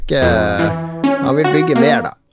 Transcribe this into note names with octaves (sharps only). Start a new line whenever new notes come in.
F2
E3
C#4
F#4
A#3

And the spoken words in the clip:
ikke Han vil bygge mer, da.